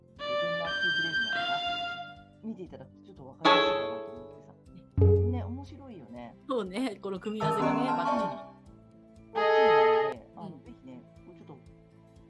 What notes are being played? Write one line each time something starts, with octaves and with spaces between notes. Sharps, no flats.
D5
G6
F5
E4 G#4 A4 C#5
F#2 G#4
F7
D#3 A#4 E5 A5 E6
B3 C#4 G4 D#5 D7 E7
A5 C6 F6
D5 E5 G#5 A5 C#6
G#4 A4 D#5